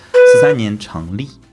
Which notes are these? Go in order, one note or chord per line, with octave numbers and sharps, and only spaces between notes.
B4